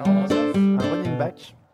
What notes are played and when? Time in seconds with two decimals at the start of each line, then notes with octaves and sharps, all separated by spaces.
0.05 G3
0.30 D4 A4 C5
0.54 G3
0.80 D4 A4 C5
1.05 B2